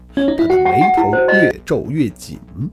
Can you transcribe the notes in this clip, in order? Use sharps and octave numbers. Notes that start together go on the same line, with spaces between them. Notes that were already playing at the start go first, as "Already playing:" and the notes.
C#4
D#4
E4
F#4 F#5
F#5
F#5
E4
C5
D#5